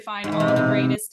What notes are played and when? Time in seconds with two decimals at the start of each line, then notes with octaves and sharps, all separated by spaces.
0.24 G#2
0.32 E3
0.40 C3
0.48 B2
0.56 C3